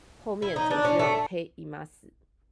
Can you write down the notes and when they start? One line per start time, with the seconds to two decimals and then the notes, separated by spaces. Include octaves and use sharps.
0.42 E4
0.56 D#4
0.71 D4
0.85 C#4
0.99 A3